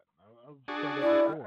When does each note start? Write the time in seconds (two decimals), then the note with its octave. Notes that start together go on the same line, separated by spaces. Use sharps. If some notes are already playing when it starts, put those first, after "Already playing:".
0.68 D4 F#4 G#4
1.02 E4 D5